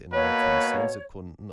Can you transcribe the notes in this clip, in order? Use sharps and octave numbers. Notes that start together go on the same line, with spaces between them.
B2 A#3 B4 C#5